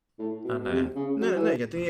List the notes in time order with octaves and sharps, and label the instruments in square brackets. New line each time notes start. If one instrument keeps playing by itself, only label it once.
[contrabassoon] A2
B2
B2
C3
C#3
F#3
E3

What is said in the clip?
Α, ναι. Ναι, ναι, ναι γιατί